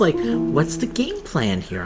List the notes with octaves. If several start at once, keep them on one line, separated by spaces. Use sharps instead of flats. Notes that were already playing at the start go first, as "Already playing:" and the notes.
F4
A#3
E3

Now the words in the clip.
Like, what's the game plan here?